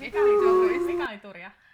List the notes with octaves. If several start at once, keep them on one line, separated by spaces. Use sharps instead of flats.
G#4
F#4
F4